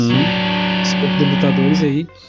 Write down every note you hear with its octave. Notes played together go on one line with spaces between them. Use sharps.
F#3 D4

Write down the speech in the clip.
Uhum esse grupo de lutadores aí,